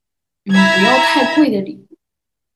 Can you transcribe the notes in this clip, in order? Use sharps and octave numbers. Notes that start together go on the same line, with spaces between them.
E4 E5 A#5 G#6